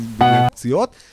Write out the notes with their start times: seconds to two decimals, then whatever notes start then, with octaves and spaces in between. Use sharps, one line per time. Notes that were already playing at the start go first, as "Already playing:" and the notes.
0.21 B2 F#5